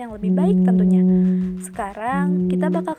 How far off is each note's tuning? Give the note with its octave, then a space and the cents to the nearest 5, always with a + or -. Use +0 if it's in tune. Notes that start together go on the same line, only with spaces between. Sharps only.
F#3 -10
F#3 -35